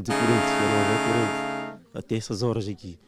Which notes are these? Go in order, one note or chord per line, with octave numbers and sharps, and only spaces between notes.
C#3 A3 D#4 F5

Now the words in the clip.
de corrente, já não havia corrente. Até essas horas aqui.